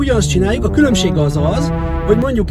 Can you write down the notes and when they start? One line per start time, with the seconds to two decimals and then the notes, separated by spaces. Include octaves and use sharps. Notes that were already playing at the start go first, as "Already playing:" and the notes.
0.13 C#3
0.23 D3
0.31 C#3
0.39 B2
0.47 A#2
0.69 G2
0.92 F#3
1.16 D3
1.39 E3
1.47 D3
1.55 E3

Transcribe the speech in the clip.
ugyanazt csináljuk, a különbség az az, hogy mondjuk